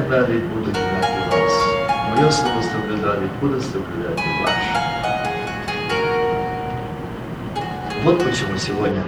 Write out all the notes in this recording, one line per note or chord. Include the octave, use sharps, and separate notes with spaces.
F#4 A#4
F5 G#5
A#4 C#5
C#5 F5
F5 G#5
F5 G#5
F#5 A#5
G#5 B5
F#5 A#5
F5 G#5
D#5 F#5
G#4
F#4
G#4
F#4 A#4
G#4
F#4
G#4
F#4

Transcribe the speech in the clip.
гнали, буду гнать и вас. Мое слово соблюдали, буду соблюдать и ваше. Вот почему сегодня